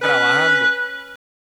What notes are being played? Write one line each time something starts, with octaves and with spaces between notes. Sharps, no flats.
C#4 B4